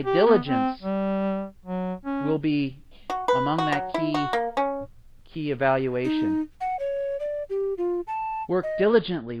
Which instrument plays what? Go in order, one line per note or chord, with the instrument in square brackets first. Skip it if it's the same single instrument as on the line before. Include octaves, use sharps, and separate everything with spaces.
[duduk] G4
B3
C4
G3
F#3
C#4
[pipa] F#4
B4
F#4
F#3
E4
F#4
A#3
C#4
[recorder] D#4
F#5
C#5
D5
G4
F4
A5
D#5